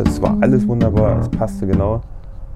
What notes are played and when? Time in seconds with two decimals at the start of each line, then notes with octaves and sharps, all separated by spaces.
0.06 D2
0.25 G#3
0.81 F2
0.97 D#1
1.33 G3
1.73 E2